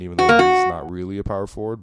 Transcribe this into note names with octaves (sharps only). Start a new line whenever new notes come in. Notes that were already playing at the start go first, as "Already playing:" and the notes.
F#4
A#3
F#4